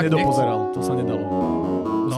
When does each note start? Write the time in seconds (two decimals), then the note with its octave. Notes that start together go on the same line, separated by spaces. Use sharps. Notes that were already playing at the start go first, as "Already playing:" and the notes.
Already playing: G#2
0.11 C#4
0.42 F#4
0.75 F#2 F#4
0.97 D4
1.18 C#4
1.30 F#2
1.40 E2 G#3
1.63 F#2
1.85 A2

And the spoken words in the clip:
nedopozeral, to sa nedalo. To, No.